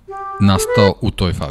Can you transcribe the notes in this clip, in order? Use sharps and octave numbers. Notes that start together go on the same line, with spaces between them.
G4
A4
B4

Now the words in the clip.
nastao u toj fabrici.